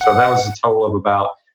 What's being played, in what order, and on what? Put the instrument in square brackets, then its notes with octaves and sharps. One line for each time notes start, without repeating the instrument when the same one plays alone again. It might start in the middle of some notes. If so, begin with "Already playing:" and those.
[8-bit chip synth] F#5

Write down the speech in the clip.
So that was a total of about